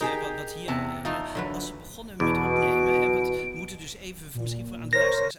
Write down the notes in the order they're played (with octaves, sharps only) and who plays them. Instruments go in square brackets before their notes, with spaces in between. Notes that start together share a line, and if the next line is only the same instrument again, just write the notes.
[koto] D#4 [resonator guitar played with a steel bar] G4 G#4 A#4
[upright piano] E2 [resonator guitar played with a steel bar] C3 A5
[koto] A3 D#4 A4 [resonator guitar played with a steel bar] F4
[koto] D3 F#3 B4
[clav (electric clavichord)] E2 [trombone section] B2 [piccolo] D7
[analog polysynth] A#2
[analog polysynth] A#4 C5 C#5 [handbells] A#6